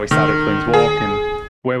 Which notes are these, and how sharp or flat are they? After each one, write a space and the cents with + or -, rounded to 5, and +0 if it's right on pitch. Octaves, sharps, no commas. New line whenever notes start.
D#3 -30
G#4 +20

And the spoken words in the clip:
we started Flynn's Walk and where